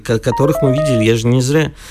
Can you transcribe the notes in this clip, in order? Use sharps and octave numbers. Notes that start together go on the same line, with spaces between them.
A#5
C5
E5
D#5
D#5